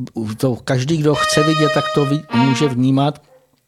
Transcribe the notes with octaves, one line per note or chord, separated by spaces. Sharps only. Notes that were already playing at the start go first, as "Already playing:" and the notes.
D#5
A#3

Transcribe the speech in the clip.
to každý, kdo chce vidět, tak to ví, může vnímat,